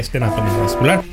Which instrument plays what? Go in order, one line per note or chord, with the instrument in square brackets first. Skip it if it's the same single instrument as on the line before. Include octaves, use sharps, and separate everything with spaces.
[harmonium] B3 [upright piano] E4
[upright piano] F4
[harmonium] G3
[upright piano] G4
[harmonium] E4